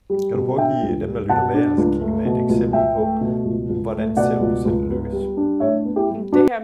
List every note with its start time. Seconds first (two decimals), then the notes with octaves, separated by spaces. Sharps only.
0.10 G3
0.34 B2
0.58 D4 E5 G5
0.83 C#2
1.06 G3
1.29 B2 F#5 A5
1.54 D4
1.78 C#2
2.01 A3
2.25 B2
2.49 C#2
2.73 C#2 E5 G5
2.98 A3
3.21 B2
3.45 C#2
3.69 C#2
3.93 A3
4.17 B2 D5 F#5
4.41 C#2
4.65 C#2
4.89 B3
5.12 G3
5.37 D4
5.60 A2 C#5 E5
5.85 B3
5.96 E4 G4
6.09 G3
6.33 D4 F#4